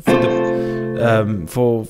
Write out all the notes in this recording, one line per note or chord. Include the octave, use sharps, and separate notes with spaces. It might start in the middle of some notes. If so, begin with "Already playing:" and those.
C3 A3 F4 C5